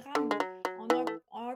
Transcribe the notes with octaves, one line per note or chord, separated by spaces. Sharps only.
D3
G#3
F#3
F#3
E3
A3